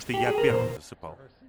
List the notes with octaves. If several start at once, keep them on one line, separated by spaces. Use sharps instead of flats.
G4
G#4
A#4
A#2 C5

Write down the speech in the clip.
что я первым засыпал